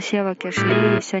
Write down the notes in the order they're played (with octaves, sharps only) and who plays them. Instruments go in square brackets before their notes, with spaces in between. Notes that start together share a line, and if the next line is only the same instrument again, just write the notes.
[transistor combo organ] A2 G3
[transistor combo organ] A#2 [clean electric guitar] E4 F#4 G#4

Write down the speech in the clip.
севаки шли и все